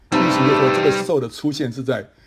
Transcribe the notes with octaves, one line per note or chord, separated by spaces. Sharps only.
C3 G3 A3 D#4 B4 A5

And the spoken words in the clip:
意思就是说，这个兽的出现是在。